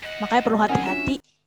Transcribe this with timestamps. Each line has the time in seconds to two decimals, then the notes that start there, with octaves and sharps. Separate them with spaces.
0.03 E2 D#5 F#5
0.45 B2 G3
0.69 D#3 C4 C#4 D#4 G#4 F#5 G#5
0.86 F3 D4 F#4 C#5 E5